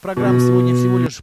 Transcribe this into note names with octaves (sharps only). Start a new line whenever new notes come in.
B2